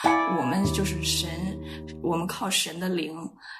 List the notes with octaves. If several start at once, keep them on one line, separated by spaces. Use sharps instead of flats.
E4 D5 F5 G#5 C#7
D#2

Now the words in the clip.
我们就是神，我们靠神的灵